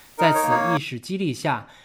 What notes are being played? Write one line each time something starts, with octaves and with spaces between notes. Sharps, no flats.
D#4 A#4
C#5
A#3
C#5